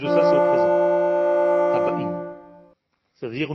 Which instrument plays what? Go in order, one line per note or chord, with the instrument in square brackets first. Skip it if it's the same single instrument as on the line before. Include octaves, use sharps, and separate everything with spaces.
[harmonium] F3 D4